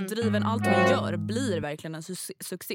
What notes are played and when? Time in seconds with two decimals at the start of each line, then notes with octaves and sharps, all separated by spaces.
0.22 G#2
0.62 F#2 F3 C4 F#4